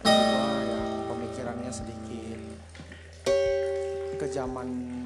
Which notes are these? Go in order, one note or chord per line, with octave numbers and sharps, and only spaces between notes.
A2 G3 D#5 D#6
G4 C#5